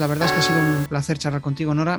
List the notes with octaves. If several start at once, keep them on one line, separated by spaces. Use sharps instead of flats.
B2 D3 D#4 F#4 C#5 G5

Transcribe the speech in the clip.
La verdad es que ha sido un placer charlar contigo, Nora.